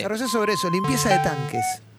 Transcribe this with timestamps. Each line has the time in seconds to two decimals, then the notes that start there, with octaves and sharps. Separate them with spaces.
0.23 C6
0.84 D3
1.11 G5
1.54 F#5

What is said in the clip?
desarrollás sobre eso. Limpieza de tanques.